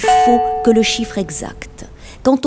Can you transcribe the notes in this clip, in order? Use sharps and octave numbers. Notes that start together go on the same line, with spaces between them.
A4 F#5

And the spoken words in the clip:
faux que le chiffre exact. Quand